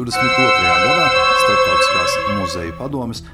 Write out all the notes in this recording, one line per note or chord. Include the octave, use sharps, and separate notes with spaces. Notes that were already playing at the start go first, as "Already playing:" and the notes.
C5 F#5 E6
C#5